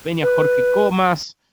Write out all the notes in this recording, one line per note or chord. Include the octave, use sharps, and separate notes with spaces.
B4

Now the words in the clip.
Peña Jorge Comas.